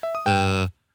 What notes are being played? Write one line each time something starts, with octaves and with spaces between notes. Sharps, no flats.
E5
D#6
G5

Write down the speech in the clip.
äh,